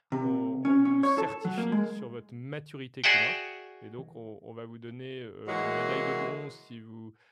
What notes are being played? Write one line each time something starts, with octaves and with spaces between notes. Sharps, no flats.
C3
C#4
C#4
C#5
A4
F#3
A#3
G#3
F#4 G#4 D5 E5 F#5 G5
E3 F#3 G#3 A#3 F#4